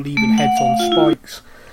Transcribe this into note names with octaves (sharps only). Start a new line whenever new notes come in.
A3
F#5
F5
F4
E4